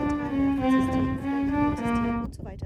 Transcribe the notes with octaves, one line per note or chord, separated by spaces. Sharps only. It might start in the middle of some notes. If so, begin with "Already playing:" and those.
Already playing: D4
C#4
C4
C4
C#4
D4
A#3